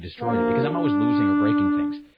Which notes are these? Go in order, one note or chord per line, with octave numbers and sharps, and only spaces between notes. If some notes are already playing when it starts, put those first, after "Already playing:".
D2 C3 F3 A#3
D4